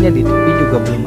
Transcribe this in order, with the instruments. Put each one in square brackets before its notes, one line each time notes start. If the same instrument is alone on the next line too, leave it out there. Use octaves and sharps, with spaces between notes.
[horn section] G3 G#3 D4 [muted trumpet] D5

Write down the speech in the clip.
ya di juga belum